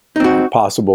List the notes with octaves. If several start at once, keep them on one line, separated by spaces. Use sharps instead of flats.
C4 D#4 F#4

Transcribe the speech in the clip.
you know, possible